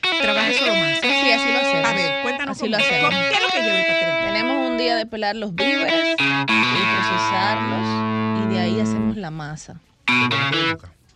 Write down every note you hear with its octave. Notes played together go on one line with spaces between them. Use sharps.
F#4
E4
C#4
A3
B3
C#4
E4
B3
C#4
C#4
B3
C#4
F#4
F#4
E4
C#4
E4
C#3
A2
B2
A2
B2
C#3
E3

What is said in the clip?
trabajes solo masa. Sí, así lo hacemos. A ver, cuéntanos Así lo cómo hacemos. ¿Cómo- ¿Qué es lo que lleva el pastel en? Tenemos un día de pelar los víveres y procesarlos y de ahí hacemos la masa. Perdón, este es de yuca.